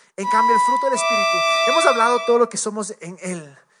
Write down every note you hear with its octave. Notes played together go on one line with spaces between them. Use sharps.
B5
E5 D6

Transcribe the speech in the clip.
En cambio, el fruto del Espíritu, hemos hablado todo lo que somos en Él,